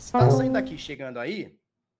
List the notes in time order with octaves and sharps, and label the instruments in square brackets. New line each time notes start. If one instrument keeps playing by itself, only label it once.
[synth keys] B3
B2
C#3
C4